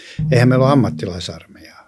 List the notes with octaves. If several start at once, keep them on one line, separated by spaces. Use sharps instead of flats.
D#3
A#3